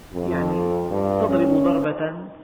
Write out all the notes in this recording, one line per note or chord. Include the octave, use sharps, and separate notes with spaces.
F2
G2
C#4